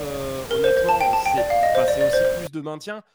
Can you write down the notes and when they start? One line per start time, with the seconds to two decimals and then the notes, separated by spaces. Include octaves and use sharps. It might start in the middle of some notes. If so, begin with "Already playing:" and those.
Already playing: D5
0.51 A#4
0.64 C5
0.77 C5
0.89 A5
1.01 G5
1.13 A5
1.26 G5
1.38 D5
1.50 F5
1.63 D#5
1.75 C5
1.88 D5
2.01 D5
2.13 C5
2.25 C5